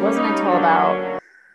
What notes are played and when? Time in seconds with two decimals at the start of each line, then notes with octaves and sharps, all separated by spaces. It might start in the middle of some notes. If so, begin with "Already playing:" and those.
Already playing: G3 A#3 C#4
0.15 D#4
0.45 D3 F#3 A#3 C#4 D4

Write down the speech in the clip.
wasn't until about